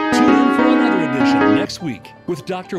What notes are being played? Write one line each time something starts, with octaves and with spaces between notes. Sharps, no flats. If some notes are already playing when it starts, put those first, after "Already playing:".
Already playing: D#4 G#4
B3 D#4
C#4 F#4
B3 D#4
C#4
C#4
D#4 G#4